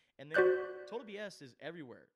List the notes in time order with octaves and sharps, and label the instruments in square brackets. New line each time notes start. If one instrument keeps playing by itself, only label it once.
[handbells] F#4 C5 D5 F#6 G6